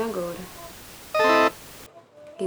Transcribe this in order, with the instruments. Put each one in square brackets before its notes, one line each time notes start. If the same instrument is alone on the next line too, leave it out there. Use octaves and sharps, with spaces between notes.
[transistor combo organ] D#5
A4
C4
E4